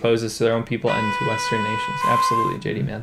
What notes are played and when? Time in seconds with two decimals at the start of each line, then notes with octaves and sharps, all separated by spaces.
0.86 B4
2.01 C6